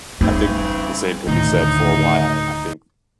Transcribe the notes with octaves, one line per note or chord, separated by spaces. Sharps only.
C#3 E3 G3 C4 D#4
D2 A2 D#3 D#4